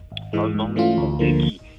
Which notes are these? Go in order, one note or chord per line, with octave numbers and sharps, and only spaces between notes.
G#1
G#2 E3 G#3
G#2
E3 A3 C#4 F4
D2
D3 F3 A#3